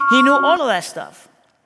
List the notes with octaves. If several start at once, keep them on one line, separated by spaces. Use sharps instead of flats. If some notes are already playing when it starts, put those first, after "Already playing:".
Already playing: C#6 F6
C#4 F#4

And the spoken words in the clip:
He knew all of that stuff.